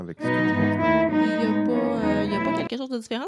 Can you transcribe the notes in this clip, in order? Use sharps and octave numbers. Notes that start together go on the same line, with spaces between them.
B2 F#3 B3 D#4
G#2 E3 B3
D#2 D#3 A3 E4
G#2 F#3 B3 D#4
A2 G#3 B3
F#2 E3 G#3 B3 C#4
E2 C#3 F#3 B3 D#4
B2 F#3 A3 E4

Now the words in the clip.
avec ce que tu constates? Il n'y a, pas, euh, il y a pas quelque chose de différent.